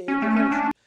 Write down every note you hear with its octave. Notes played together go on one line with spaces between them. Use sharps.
C#4
A3
C#4
D4